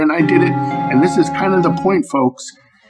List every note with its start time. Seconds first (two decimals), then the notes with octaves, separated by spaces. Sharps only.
0.20 C3 C#4 D4 G4
0.71 D#2 F3 F5